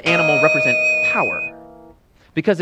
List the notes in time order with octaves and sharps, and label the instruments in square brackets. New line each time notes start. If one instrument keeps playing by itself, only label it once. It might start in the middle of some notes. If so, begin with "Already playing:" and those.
[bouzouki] E3 A#3 D#5 [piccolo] D#7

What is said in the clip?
animal represent power because